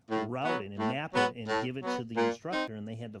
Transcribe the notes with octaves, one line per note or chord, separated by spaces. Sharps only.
A2
F#3 B3
A2
F#3 B3
A2
F#3 B3
A#2
C4 D#4